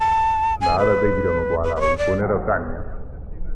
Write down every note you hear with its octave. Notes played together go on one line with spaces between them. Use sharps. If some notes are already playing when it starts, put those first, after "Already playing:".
Already playing: A5
G#5
B4
B4
B4
C#5
D5